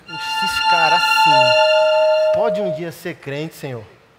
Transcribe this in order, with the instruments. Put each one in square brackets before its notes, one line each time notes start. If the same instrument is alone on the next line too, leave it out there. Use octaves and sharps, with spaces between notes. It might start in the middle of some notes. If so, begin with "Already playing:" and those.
[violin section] A5 F6
[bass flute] D#5